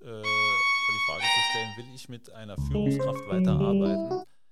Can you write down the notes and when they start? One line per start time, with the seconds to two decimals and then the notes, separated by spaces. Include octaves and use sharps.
0.24 C#6
1.19 G5 A#5
2.58 C#2
2.75 G#3
2.86 C#3
2.99 C5
3.15 C#6
3.32 F#3
3.48 D2
3.60 G3
3.73 G3
3.86 E4
4.11 F#4